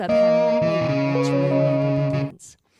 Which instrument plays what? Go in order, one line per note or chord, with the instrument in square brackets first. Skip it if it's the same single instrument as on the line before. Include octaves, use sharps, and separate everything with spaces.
[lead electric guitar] A#3 [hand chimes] D#5
[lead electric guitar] E3
B2
C#3
[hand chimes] B4
C#5
D#5
[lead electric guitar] C#3